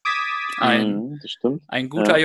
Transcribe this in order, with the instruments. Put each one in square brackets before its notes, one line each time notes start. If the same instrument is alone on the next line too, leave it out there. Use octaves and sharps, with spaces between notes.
[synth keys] D6 D#6 G#6 A6 B6 E7